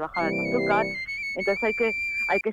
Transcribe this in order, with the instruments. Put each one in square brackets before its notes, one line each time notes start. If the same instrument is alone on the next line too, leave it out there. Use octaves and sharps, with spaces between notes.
[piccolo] C7
[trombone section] C3 E3 G3 A#3 [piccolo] C#7
[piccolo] D7
C#7
C7
D7
C#7
C7
C#7
D7
C#7
C#7
D7